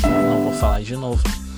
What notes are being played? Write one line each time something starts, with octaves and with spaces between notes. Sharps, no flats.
D3 G3 B3 E5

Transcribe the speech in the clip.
não vou falar de novo,